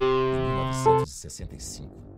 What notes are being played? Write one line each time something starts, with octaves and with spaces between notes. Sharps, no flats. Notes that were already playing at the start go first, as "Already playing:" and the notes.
Already playing: C3 G4
A4